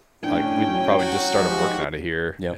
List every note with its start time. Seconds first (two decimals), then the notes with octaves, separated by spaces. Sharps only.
0.23 A2 C#4 D4 G5
0.66 F#3
0.99 F#4
1.39 F3 G#3 D#4 G4